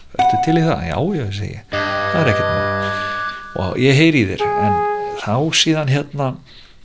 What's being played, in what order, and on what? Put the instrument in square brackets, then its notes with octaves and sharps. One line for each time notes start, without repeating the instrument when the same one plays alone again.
[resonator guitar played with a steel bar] F#5
[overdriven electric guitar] G2 [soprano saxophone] D#5 [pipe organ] D6 F#6 G#6
[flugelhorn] G#4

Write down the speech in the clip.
ertu til í það? Já, já, segi ég, það er ekkert mála og ég heyri þér en þá síðan hérna